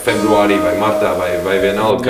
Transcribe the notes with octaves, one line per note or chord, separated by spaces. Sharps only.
D#4 D#6
D#5